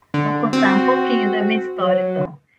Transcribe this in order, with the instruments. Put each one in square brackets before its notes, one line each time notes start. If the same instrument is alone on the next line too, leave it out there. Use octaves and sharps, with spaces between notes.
[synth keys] D3
[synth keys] C4 [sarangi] F#4
[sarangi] F#3